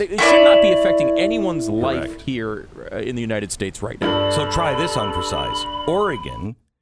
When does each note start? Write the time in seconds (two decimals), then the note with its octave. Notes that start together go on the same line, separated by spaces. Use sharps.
0.18 A3 E4 D5
4.02 G2 G3 A4 B5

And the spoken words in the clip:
It should not be affecting anyone's life Correct. here uh, in the United States right now. So try this on for size. Oregon